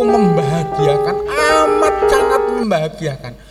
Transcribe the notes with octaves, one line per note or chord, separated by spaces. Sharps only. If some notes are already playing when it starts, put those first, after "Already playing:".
Already playing: G#4
G4
G4
G#4
A#4
G4 A4
G#4
G4 A4
G#4 A#4
G#4 A#4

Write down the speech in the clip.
membahagiakan. Amat sangat membahagiakan.